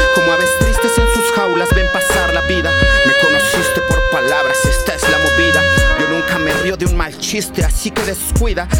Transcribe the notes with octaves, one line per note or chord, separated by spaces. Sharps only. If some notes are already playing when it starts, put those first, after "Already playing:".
Already playing: C5
A#4
C#5
C#5
C5
C#5
C#5